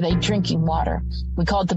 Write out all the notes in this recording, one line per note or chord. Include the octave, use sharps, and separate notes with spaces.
A#1 B2 D3
C2